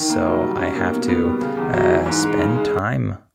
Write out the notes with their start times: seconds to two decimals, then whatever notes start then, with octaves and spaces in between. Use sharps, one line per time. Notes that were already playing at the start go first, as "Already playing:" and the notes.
Already playing: D#3
0.10 A#3
0.26 F#3
0.42 G3
0.60 C#4
0.75 A#3
0.92 B2
1.08 B3
1.25 G3
1.41 C#3
1.57 E2
1.73 F#3
1.90 E3
2.06 G#2
2.23 G#3
2.39 C#3
2.55 G#3